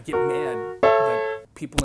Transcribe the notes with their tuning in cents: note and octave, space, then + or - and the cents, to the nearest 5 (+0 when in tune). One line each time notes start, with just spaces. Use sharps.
F#4 -15 A#4 -20
A4 -5 C#5 -25 E5 +30